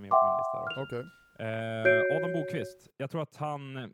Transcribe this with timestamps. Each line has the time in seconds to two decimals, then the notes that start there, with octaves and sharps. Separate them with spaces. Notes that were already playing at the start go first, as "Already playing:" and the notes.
0.11 E5 F#5 G5 C6 D6
0.67 F6 F7
1.85 F#4 C#5 G6 C7 D7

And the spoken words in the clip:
med på min lista här också. Okej, Eh, Adam Bokvist, jag tror att han,